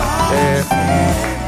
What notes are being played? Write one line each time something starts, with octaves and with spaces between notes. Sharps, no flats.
F2 C#3 F#3 B5
A5
F2 C#3 E3 G3 C4 G5
F5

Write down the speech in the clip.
Eh,